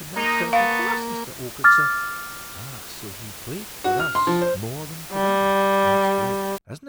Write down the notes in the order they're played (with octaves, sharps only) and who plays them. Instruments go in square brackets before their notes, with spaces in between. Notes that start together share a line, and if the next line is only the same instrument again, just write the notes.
[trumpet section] G#3 D#4 [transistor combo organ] A#3
[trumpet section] B3 A5 C#6 [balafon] F5
[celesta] D6 F6 A6
[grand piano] F#4
F6
C6
F3
C5
[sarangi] G3